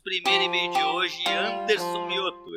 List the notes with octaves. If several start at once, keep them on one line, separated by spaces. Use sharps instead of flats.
F3 G4
G4
G3 F4
F3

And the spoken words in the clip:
Primeiro e-mail de hoje, Anderson Mioto.